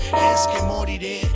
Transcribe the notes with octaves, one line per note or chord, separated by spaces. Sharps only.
D5 E5 A#5